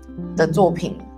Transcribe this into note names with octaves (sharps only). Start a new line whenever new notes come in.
F3
G3
D#3
F3